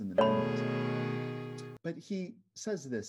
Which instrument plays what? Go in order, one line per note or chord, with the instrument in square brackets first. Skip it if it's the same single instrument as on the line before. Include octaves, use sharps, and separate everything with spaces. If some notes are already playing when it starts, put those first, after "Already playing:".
[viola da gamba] B2 D#3 G#4 [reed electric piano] A3 [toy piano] C#5 B5